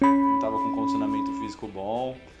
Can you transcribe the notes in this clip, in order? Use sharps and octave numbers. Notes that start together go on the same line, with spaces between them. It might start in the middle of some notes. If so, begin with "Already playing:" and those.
C#4 B5